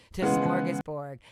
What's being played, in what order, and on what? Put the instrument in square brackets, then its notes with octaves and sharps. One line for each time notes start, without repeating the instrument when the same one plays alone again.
[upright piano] C#3 E3 G#3 B3 F#5